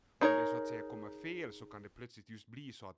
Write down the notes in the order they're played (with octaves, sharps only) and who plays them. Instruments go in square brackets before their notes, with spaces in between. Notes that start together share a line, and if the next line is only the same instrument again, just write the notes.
[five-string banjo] D4 D#4 G#4 A#4 C#5